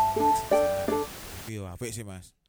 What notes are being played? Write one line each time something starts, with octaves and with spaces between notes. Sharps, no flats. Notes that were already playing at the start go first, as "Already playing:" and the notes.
Already playing: E5 A5
D4 A4
D4 A4 D5 G5
D4 A4 D5